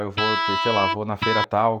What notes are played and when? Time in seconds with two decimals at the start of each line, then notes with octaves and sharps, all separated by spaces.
0.18 E4
1.23 E4